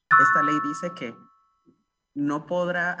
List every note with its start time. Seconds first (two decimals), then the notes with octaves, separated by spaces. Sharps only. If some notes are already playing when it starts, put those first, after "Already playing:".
0.11 C#6 E6 F#6 A6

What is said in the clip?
esta ley dice que no podrá